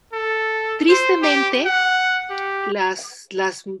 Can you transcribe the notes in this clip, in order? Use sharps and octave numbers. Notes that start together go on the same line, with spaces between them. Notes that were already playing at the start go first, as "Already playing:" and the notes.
A4
C5
G4
F#5
G4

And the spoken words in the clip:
Tristemente, las, las,